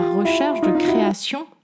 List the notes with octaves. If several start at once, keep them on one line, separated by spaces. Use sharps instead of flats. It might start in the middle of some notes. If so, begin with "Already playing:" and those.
Already playing: F4 G4
E4
D#4 F4
D#4 F4
E4 F#4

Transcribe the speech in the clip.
recherche de création